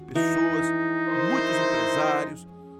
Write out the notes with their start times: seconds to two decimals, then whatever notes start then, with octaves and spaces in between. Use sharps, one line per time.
0.15 E3 D#4
1.07 E4 A#4 C5